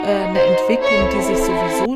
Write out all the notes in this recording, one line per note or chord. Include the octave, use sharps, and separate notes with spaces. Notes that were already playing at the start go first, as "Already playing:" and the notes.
Already playing: D#4 F#4
C5
C4 E4 A4 C#5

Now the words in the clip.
äh, eine Entwicklung, die sich sowieso